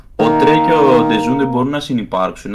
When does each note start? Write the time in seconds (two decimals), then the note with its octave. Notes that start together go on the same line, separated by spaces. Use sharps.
0.19 D#3 A#3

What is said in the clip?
ο Τρέ και ο Ντεζούντε μπορούν να συνεπάρξουν.